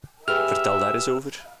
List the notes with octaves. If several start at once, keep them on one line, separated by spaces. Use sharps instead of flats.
G4 G#4 B4 E5 F6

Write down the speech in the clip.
Vertel daar eens over.